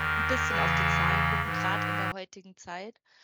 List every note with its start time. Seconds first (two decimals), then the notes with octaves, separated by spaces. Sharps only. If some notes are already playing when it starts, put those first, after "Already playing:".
Already playing: E2 D#3
0.48 E2 C#3 E3 B4
1.43 G#2 E3